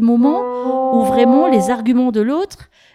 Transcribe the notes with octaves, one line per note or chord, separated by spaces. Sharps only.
B3
C4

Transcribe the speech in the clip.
moment où vraiment les arguments de l'autre,